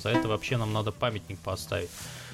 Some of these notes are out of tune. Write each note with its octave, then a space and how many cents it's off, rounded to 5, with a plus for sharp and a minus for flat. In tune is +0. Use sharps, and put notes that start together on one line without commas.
C4 -25 E4 -25